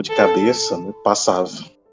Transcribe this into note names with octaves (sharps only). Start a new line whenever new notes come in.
A4